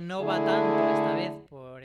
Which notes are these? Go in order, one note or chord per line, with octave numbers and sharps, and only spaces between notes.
D3 G#3 A3 E4 G#4